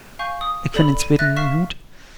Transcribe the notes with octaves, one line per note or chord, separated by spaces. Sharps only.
F5 G#5 C#6 G6
D#6
A4 D5 B5
D#7
E5 F#6 A6 A#6
F5 C#6 F6 B6 E7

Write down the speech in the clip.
Ich finde den zweiten gut.